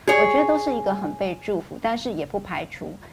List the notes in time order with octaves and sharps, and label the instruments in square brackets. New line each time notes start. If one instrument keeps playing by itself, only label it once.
[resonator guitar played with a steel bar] G#4 C#5